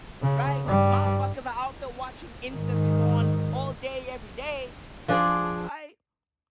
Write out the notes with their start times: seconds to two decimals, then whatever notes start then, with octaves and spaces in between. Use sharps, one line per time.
0.21 C#3
0.63 G2 G3
2.53 G#2 D#3
5.08 F3 D4 G#4 D5